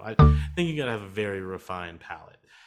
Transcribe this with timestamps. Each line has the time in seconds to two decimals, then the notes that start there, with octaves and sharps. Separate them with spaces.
0.19 D2 D3 D6